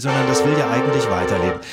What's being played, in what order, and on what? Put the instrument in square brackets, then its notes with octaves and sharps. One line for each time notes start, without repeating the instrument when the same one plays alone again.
[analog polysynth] C4 F#4 A4 A#4 D5